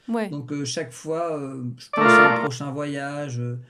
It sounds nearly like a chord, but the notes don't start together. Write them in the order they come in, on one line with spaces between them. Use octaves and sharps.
D5 A3 A#4 F4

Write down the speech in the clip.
Ouais. Donc, euh, chaque fois, euh, je pense à un prochain voyage.